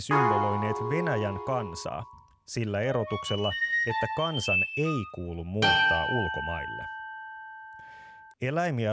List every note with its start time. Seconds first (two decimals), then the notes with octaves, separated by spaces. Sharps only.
0.11 F4 F#4 G#4 A#5 B5 C#6
2.80 D#5
3.06 C#6
3.25 F#7
3.51 A#6
3.71 A#6
3.89 A5
4.19 G7
4.45 E7
4.85 D#6
5.62 G5 A5 G6 F#7